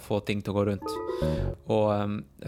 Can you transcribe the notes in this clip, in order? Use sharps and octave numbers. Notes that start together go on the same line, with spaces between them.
D#4 A4
F4 A4
F4 F#4 B4
D#2 C#5
F#1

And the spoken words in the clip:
få ting til å gå rundt. Og